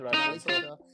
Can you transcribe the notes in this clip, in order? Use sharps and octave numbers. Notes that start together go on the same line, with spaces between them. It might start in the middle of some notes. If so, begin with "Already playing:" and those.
D#4
F4